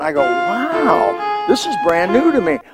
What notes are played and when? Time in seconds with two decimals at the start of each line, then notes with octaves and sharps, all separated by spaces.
0.16 F4 F5
0.70 F4 A4
1.17 G#4
1.63 G#5
2.05 F4